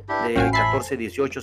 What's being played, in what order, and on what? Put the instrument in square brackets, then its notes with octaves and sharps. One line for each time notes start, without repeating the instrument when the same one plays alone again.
[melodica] D4 E4 G4
[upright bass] A1 F4 [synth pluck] C#4 F#4 G#5 [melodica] F5 G5
[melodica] E5 [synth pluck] G#5 A5 C7 [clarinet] B5